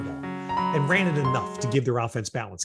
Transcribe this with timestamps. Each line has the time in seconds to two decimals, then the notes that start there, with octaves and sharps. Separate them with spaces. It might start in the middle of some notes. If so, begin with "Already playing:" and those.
Already playing: C#3
0.23 F#3
0.49 A#5
0.57 F#3 B5
0.90 F#3
1.24 G#3 C6
1.58 G#3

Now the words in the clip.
the ball, and ran it enough to give their offense balance.